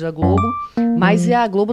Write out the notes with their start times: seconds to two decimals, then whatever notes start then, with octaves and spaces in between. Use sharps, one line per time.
0.22 F#2
0.38 D6
0.77 A#3
1.03 F3